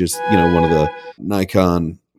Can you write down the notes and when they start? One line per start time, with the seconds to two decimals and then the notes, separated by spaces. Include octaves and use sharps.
0.16 B4 G#5